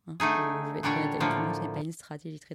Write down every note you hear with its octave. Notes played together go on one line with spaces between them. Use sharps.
D3 A3 D#4 G#4
A#2 D3 G3 D4 C#5
A2 D3 F3 A#3